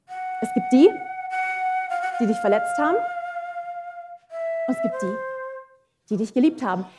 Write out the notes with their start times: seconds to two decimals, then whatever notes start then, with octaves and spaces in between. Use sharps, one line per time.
0.09 F#5
1.30 F#5
1.90 F5
2.01 F#5
2.13 F5
4.31 E5
4.92 C5